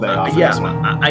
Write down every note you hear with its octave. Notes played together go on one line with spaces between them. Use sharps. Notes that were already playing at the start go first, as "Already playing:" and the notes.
Already playing: B2
E2 G#4
E2
E1 A#4
D#3